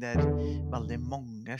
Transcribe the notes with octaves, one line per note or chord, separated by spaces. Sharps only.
E2 D3